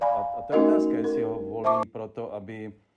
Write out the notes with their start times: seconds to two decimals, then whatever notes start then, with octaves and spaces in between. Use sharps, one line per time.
0.01 D5 F5 G#5 B5
0.52 A3 C#4 D#4 F#4 A#4 D#5
1.04 A#4
1.64 C5 E5 A5 C#6 D6